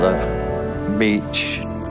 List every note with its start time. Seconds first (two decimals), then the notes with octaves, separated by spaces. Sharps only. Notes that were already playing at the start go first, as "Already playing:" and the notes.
Already playing: B2 F#3 A3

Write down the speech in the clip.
the beach,